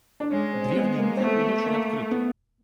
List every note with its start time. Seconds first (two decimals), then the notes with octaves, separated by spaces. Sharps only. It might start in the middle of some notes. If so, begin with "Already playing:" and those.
0.20 D4
0.31 G#3 C#4
0.54 C4
0.70 C4
0.76 B3
0.98 A#3
1.17 C4
1.21 A3 B3
1.66 A#3
2.11 B3